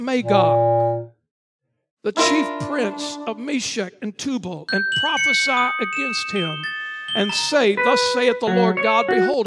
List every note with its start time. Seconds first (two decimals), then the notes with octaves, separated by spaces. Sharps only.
0.19 A#2
2.17 D4 E4 F4 A#4
4.69 G6
4.92 F#7
5.17 C#7
5.57 D#6
5.93 E7
6.36 G7
6.64 A6
7.08 G7
7.29 A#5
7.77 B4
8.47 F#3
8.77 C#5
9.09 F#4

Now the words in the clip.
Magog, the chief prince of Meshech and Tubal, and prophesy against him, and say, Thus saith the Lord God, Behold,